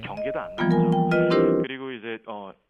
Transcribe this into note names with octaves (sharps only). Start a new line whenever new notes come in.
D#5
E3 F3 G3 A#3 B3 F4
A#4 G#5
G5
F4 B4 D#5
C4 D4 E4 G4 A#4 C5